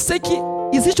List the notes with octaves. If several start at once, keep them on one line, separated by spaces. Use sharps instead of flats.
F3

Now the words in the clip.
sei que existe